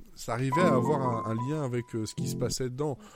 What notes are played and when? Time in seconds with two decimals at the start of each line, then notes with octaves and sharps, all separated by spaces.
0.52 B5
0.58 A2 F3 A3 C4 C6
0.85 A#5
1.04 B5
1.12 C6
1.38 B5
2.17 C3 F3 A3 C4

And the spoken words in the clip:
ça arrivait à avoir un, un lien avec euh, ce qui se passait dedans.